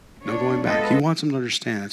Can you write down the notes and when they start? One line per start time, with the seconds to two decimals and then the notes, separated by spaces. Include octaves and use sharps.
0.24 A#3 D4 C#5
0.64 G#3 B3 F4 A4 B4 D#5